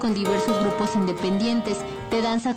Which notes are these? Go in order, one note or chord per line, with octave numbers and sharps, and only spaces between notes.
A2
A2 D#4
A2
D#4
C4
A2
A2
A2
A#3 D#4
G3
A#3
C3
G3
A#3
C3 D#4